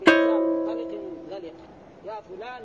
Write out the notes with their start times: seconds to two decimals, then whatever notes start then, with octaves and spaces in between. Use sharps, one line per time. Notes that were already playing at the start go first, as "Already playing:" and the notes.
0.07 E4 C5 C#5 D#5